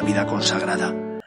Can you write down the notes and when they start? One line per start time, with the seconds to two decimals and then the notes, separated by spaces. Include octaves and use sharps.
0.01 A2 D4
0.38 F#3
0.75 A3